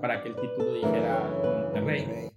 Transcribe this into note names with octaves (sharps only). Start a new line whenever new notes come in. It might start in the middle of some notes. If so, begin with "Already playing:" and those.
Already playing: B2 D4
D5
B4
A4
F#2 C#3 E3 A3 D4 A#4
C#5
B4
A#4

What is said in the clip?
para que el título dijera Monterrey. Monterrey.